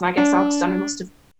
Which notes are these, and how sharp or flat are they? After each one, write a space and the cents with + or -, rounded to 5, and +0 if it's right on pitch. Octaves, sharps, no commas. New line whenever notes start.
D4 -25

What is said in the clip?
And I guess Artisanry must have,